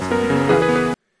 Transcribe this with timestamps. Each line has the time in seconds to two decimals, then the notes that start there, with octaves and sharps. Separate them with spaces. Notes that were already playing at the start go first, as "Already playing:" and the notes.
Already playing: F#2
0.11 B3 A#4
0.30 C#3
0.49 E3 G#4 B4
0.62 G#4 B4
0.69 B3
0.75 G#4 B4